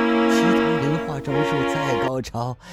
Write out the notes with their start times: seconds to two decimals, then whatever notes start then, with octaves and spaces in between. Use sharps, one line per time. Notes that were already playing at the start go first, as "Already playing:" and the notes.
Already playing: A#3 C#4 E4
1.29 C#4 F4 A#4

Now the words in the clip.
其他人化妆术再高超